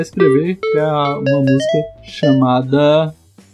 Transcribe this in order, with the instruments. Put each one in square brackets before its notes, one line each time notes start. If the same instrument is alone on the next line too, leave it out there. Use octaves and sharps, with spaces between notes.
[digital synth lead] G4
A4
A4
C#5
C#5
D#5
E5
D5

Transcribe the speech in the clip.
escrever, que é uma música chamada.